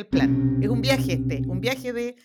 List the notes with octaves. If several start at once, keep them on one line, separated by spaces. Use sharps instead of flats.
B1 C3 C#4